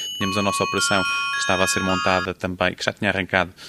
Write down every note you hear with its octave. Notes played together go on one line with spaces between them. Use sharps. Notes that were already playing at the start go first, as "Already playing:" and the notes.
Already playing: F#7
C#6
C#6
F6
D#7
G#6
G#6
D#6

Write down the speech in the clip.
tínhamos a nossa operação que estava a ser montada também, que já tinha arrancado